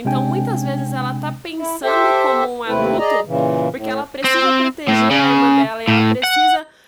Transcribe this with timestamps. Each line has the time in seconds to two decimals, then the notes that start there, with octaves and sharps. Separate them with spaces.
0.05 C3 G#3 C4 D4 G5 G#5
1.57 E4
1.84 G4 A4 C5 E5 G5
2.67 D#2 C3 A3 C4 E4 B4
2.99 G#4 D5 D#5 A#5
3.26 A#2 C#3 E3
3.74 A2
4.24 C4
4.88 A2
5.11 C#3
5.88 A2
6.24 F#5